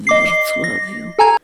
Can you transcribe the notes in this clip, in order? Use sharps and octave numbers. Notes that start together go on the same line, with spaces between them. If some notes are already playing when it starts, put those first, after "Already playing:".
D#5 D6 C7
A#6
A4 G#5 A#5 G#6